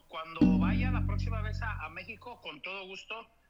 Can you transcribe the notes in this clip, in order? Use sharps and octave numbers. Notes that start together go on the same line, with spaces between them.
F#1 F#3 B3 D4